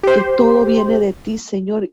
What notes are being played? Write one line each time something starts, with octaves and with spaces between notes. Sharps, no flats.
G4 C5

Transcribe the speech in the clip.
que todo viene de ti, Señor.